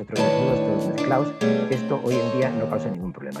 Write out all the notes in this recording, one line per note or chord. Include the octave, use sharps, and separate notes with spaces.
A2 D#3 D4 B4 C#5 A5
D#3 D4
B2 G3 A3 G#4 C#5
C4
A4 C5 C#5 D#5
D#2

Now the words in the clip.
otros desnudos, todos mezclados, que esto hoy en día no causa ningún problema.